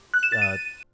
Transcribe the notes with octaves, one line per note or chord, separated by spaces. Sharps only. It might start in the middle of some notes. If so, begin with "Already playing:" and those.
F#6
E7
A6
D#7